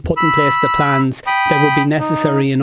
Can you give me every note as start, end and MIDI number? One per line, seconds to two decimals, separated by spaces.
0.17 0.99 83
0.17 0.99 88
1.27 1.81 79
1.27 1.81 83
1.27 1.81 87
2.00 2.38 63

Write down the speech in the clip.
put in place the plans that would be necessary in